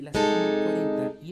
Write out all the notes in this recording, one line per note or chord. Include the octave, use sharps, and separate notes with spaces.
C3 G#3 D#4 A4